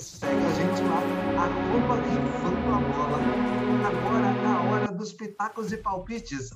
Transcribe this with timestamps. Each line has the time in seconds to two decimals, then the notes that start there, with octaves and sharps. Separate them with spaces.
0.22 G#2 F#3 C#4
1.70 D#2 C#3 B3
3.19 B2 G#3 B3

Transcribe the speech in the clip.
Segue a gente lá, arroba rifando a bola. Agora a hora dos pitacos e palpites.